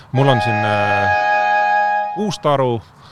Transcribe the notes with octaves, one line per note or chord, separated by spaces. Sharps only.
D#5 F#5 G#5